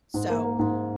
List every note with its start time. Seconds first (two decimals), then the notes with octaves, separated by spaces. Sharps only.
0.14 G#2
0.29 A#3
0.44 A#3
0.59 G#2